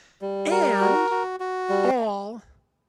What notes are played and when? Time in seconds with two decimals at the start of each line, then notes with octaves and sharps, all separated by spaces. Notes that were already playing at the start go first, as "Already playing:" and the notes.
0.21 G3
0.51 A#4
0.81 F#4
1.11 F#4
1.40 F#4
1.69 G3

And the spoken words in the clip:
and all